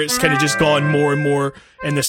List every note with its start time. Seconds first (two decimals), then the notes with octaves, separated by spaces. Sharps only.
0.09 B3
0.21 C4
0.33 G4
0.45 A2 G3 G4
0.62 C5
0.81 C5
1.79 C5